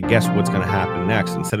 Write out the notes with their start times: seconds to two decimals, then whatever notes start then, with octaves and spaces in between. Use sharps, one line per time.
0.03 C2 A#2 F3 D4
0.25 F4
0.47 G4
0.69 A4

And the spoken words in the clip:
guess what's going to happen next instead